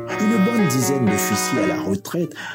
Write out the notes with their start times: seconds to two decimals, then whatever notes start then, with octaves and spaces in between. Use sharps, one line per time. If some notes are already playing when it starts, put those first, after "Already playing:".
Already playing: A#2
0.09 F#3 D#4
0.33 A#2
0.59 G#4
0.82 F#3
1.07 F#3 D#4
1.32 B3
1.56 D#3